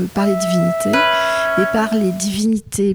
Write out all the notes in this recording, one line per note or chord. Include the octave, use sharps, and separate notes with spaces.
E5
C#4 B4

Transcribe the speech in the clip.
par les divinités, et par les divinités